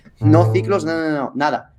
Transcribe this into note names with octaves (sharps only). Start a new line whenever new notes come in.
A2